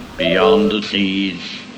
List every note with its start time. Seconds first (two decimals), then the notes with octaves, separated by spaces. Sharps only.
0.19 C#5
0.24 E5
0.30 D5
0.35 C#5
0.40 A4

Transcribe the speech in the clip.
beyond the seas,